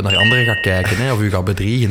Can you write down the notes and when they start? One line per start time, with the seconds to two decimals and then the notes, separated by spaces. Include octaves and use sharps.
0.10 F7
0.15 F#7
0.20 A#6
0.25 E7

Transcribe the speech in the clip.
naar anderen gaat kijken hè, of u gaat bedriegen.